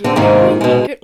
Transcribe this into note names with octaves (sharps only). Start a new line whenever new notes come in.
D3 C4
G#2 C3 D#3 A#3
B2 G#3